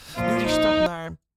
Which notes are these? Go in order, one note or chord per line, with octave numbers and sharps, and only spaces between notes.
A#2 F3 F4
D#4